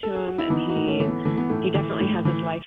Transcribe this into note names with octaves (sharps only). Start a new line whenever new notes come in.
A4
G#4
F#4
E4
E3 B3 D#4
D#4 F#4
A2
A3 C#4
E3 A3
B3
E3 A3
B3
A2 A3
E3
A2
E3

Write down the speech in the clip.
to him, and he he definitely has his life